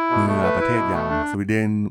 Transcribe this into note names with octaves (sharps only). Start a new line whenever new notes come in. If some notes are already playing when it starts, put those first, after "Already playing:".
Already playing: E4
B2
A3
B4
E4
B2
A3
D4